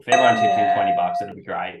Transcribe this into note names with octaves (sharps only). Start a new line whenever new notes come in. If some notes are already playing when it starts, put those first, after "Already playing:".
F5